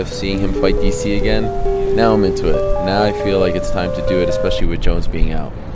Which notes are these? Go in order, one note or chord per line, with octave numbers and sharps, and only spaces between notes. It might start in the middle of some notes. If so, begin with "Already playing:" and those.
B4
D4
G#4
B4
B4
G4
F5
G4
G4
G4
G4
D5
G#5
G#4
D5
D5
D5
C5
C5
D#5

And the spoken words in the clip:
of seeing him fight DC again. Now I'm into it. Now I feel like it's time to do it, especially with Jones being out.